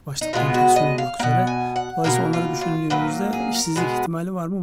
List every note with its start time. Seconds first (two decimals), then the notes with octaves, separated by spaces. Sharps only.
0.21 D#4
0.33 B2 G#3 B3 F4
0.54 F#4
0.76 D#5
0.98 F5
1.19 B2 A#3 F#5
1.47 G#5
1.76 F#5
2.04 B2 F#3 A#3 A#4
2.33 F4
2.61 F4
2.90 A#2 F#3 A#3 B4
3.33 G#4
3.55 A#4
3.76 B2 G#3 B3 G#4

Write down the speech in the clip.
Başta konfeksiyon olmak üzere. Dolayısıyla onları düşündüğümüzde işsizlik ihtimali var mı?